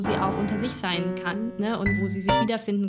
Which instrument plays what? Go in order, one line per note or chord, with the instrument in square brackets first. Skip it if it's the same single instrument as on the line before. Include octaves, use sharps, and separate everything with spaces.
[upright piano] G#1 F2 D3 [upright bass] B3
[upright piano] F#3
[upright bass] G#2 [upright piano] B6
[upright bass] C3 [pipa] A#4 D5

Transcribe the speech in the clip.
sie auch unter sich sein kann ne? und wo sie sich wiederfinden